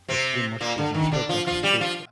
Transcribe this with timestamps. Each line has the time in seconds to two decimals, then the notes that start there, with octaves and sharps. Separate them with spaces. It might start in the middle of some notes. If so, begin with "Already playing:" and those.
0.08 C3 C4
0.61 A#2 A#3
0.78 D3
0.94 D#3
1.12 D3 D4
1.29 F3 F4
1.46 F3 F4
1.63 G3 G4
1.80 F3 F4